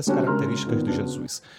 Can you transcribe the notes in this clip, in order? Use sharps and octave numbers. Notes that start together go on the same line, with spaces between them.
D3 G3 B3 C#4 D4 F#4
C#3 G#3 A#4 A#5 C6 F6
A#2 D#3 B3
C#3 B3 D4 F#4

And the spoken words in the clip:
as características de Jesus.